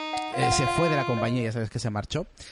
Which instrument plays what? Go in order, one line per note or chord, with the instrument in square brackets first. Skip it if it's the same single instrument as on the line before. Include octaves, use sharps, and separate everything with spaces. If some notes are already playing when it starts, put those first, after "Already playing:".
Already playing: [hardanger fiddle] D#4
[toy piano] F#5
[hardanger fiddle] F4 [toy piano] F5
[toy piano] F#5
F5
F5
E5
D#5